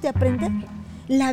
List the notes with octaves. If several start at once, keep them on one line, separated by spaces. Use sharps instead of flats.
F#2
G2
G#3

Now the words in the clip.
de aprender. La